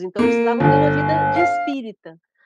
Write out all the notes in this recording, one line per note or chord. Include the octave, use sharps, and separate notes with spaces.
A#3
G1
F5